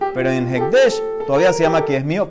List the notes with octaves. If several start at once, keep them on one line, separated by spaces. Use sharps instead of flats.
G4
F4
A4
G4
A4
A4
A4
A#4
G4
A4